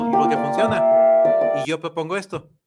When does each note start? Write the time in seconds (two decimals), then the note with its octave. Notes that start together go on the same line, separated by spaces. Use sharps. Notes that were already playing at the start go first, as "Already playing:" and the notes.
Already playing: A#3
0.13 G4
0.24 F4
0.36 D5
0.57 F4 E5
0.91 A#3
1.25 G3 D5
1.41 D5